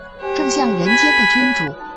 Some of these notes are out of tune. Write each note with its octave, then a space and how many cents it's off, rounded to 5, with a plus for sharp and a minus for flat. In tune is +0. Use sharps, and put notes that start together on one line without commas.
G4 +0 C#5 -45
G#5 +0 B5 +0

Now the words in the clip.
正像人间的君主，